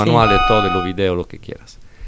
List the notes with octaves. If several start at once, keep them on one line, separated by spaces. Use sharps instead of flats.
F#5 D#6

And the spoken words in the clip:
manuale, todo, lo video, lo che quieras.